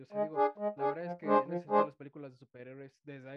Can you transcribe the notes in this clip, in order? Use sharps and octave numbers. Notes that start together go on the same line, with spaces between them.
G#3
D4 G#4
G#3
D4 G#4
F3
G#3 D4 G#4 C5
F3
G#3 D4 G#4 C5